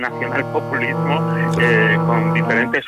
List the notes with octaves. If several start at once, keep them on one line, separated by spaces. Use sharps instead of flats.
A#2 D#3
E3
A#3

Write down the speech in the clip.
nacionalpopulismo eh, con diferentes